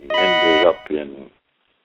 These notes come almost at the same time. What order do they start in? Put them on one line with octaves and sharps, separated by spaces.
D#5 B5 F#5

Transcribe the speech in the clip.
he ended up in